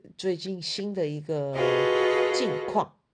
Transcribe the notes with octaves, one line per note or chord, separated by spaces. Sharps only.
F4 F#4 G#4 A4 B4 D#5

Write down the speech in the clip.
最近新的一个近况。